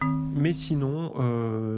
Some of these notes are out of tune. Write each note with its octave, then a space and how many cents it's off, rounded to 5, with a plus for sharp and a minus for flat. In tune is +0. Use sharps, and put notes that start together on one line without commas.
D#3 -20 C4 +0